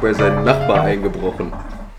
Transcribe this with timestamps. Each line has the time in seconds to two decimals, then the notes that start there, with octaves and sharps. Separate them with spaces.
0.19 C#3 D5
0.47 E5
0.61 F5
0.75 D#3 F#5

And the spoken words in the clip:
bei seinem Nachbar eingebrochen.